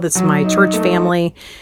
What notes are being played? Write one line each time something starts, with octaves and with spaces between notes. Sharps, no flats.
F#3
D#4
A3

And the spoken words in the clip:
That's my church family